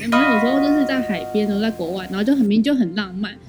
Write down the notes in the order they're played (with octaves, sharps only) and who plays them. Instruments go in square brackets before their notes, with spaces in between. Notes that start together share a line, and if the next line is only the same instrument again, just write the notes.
[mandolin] F4 F#4 D#5 B5